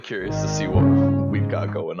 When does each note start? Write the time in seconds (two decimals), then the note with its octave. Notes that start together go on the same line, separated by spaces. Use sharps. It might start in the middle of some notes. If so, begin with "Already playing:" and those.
0.22 G#1 D#3
0.75 G2 C#3 C#4
1.27 G#2